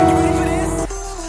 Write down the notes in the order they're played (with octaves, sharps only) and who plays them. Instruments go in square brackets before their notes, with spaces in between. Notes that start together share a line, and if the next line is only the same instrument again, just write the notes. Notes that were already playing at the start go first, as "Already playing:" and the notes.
Already playing: [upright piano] F#1 F#2 D#3 E4 F#4 E5 F#5